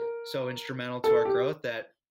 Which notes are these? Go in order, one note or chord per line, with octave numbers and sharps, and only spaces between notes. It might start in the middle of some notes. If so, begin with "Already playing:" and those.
Already playing: A#4
A4
G4